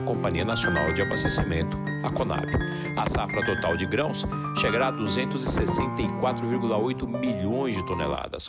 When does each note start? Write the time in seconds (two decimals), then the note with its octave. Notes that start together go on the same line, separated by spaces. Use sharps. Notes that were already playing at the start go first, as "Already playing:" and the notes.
Already playing: C3
0.14 F3
0.38 A#2
0.51 F6
0.63 F3 G6
0.76 A#6
0.88 C3 C7
1.00 A#6
1.13 D#3 G3 A#6
1.25 G#6
1.37 D3
1.61 G3
1.87 D3 A#6
2.11 F3
2.35 D3 G#6
2.48 A#6
2.59 F3 G#6
2.72 G#6
2.85 D3 C7
3.09 G3
3.29 C7
3.33 A#2 A#6
3.42 G6
3.46 G#6
3.58 G3 G6
3.71 G6
3.83 D3
4.08 G3
4.32 D3 D#6
4.44 D6
4.57 G3 D#6
4.69 F6
4.81 D3 D#6
5.06 G3
5.30 D3
5.54 F3
5.70 A#5
5.79 A#2 C6
6.03 G3
6.29 A#2
6.53 G3
6.78 C3
7.01 G3
7.14 D5
7.26 C3 D#5
7.51 F3
7.76 C3 C6
7.88 C6
7.92 A#5
7.99 F3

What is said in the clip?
Companhia Nacional de Abastecimento, a CONAB. A safra total de grãos chegará a 264,8 milhões de toneladas,